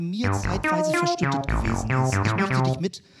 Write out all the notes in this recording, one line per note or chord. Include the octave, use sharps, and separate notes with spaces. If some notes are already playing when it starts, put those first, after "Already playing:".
G2
G1
D#4
F4
C#3
A1
F#1
C3
G2
A2
G3
C3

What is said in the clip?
mir zeitweise verstüttet gewesen ist. Ich möchte dich mit